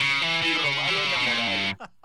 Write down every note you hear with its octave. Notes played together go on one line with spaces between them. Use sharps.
C#3
E3
E3
C#3
E3
D3
C#3
B2
A#2
G2